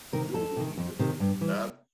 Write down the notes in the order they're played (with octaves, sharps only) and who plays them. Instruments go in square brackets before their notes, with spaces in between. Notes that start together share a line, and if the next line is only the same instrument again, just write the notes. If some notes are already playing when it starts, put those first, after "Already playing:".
[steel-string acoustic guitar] C3 D#3 A#4
F2 A4
C3 D#3
F2
C3 D#3
G2
E3